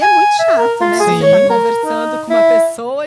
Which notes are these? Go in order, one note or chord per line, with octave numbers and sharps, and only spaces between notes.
G#5
E5
A#4
F4
G#4
C#5
A#4
D#4
E4